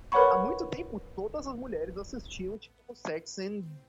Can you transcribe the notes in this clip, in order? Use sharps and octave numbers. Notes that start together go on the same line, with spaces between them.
A#4 B4 C#5 F#5 B5 C#6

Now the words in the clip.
Há muito tempo, todas as mulheres assistiam, tipo, Sex and